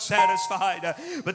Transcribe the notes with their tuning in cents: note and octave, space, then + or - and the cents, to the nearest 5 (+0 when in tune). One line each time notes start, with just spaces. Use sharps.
F#5 +0 A#5 +0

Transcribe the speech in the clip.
satisfied, but